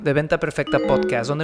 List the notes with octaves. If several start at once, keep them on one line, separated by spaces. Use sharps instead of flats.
D#4
A#4
C5
G#3
F#4